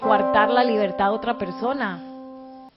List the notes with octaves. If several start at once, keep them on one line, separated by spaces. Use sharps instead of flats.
C4 B4 D5 C6